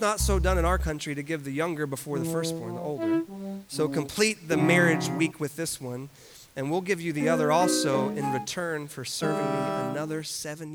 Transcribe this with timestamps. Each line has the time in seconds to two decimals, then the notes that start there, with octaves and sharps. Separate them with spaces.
0.20 C2
2.12 E3
2.62 F3
2.97 E4
3.28 G3
3.73 C#3
4.51 C#3 F3 D#4 F#4
7.20 B3 C5
7.60 D#4 F#4 C#5
7.92 G#3 D#4 A4 C#5
8.22 G#5
9.22 D#3 G3 G#3 E5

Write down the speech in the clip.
not so done in our country to give the younger before the firstborn, the older. So complete the marriage week with this one, and we'll give you the other also in return for serving me another seven